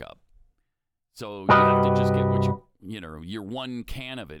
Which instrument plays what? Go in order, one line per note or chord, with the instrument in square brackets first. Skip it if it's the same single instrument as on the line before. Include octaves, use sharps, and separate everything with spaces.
[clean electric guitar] C2 G2 F#4 G4 B4 D#5